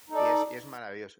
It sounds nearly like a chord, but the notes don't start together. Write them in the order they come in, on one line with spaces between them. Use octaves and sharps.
D#4 A4 D5